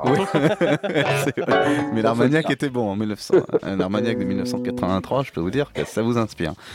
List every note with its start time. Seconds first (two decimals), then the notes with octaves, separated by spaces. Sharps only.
0.06 F3 B3 G4
1.05 A2 C#3 F#4 D5 E5
1.51 A3 C#4 G4 E5 F#5
1.66 D3
1.79 C#4
3.94 B2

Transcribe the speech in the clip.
hein. Oui, c'est vrai. Mais l'Armagnac était bon en 1900. Un Armagnac de 1983, je peux vous dire que ça vous inspire.